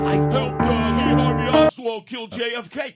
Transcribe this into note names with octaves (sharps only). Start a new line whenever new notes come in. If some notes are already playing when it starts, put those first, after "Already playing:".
Already playing: D2 D3 G4
D3
D#2
D3
D#4